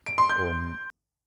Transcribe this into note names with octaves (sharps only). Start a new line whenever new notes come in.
D7
C6
G6